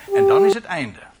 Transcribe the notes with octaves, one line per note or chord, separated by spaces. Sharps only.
G4